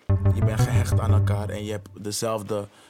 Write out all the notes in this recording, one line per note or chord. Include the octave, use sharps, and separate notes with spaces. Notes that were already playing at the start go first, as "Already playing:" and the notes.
G2
G2
A2
B2
G2
G2
G2